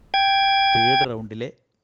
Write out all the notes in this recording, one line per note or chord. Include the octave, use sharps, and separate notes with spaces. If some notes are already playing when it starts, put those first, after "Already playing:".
G5 G#6